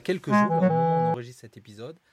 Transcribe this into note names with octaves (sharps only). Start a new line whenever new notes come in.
G#3
E3
F#3
E3